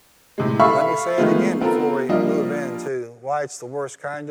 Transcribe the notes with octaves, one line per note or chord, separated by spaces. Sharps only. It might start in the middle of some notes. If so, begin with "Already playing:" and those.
A2 C3 G#3
A4 E5 F5 B5 C#6 E6
D#3 F3 G#3 A3 B3 F4
B3 C4 F4 A4 A#4
F3 G3 A#3 D4 F4 D#5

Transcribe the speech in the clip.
And let me say it again before we move into why it's the worst kind